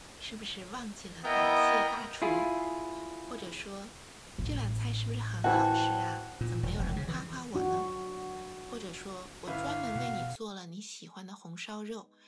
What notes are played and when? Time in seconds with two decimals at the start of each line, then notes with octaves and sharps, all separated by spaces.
1.25 B3 E4 A#4 D#5 G5
2.22 E4 F4 G#4
4.38 A1
5.44 E3 F#4 C5 G5 A5
6.41 A#2
6.63 E1
6.79 E1
6.96 C#3
7.08 E3
7.55 D4 F#4
9.47 G1 E4 B4 F5
9.95 B2 F#4